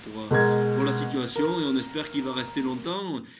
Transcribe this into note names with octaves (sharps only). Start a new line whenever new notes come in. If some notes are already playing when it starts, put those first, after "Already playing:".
B2 G#3 A#4 G#6
A#4